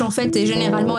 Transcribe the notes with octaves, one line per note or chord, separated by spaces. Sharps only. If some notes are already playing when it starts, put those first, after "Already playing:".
Already playing: A3
E4
G2 E3